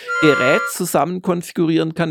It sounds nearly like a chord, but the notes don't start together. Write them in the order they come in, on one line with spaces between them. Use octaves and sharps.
B4 F6 C6 C#5 D6